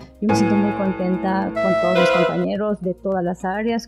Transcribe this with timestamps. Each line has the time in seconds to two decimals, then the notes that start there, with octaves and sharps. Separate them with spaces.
0.29 A2 B3 G#5
1.56 E5
1.96 B4 C5 F5